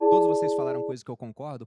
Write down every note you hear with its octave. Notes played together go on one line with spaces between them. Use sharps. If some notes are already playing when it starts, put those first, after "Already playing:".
Already playing: E4 G#4 D5 A5